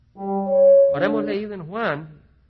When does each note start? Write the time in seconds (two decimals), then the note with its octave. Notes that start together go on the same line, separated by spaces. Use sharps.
0.17 G3
0.47 C#5
0.94 D3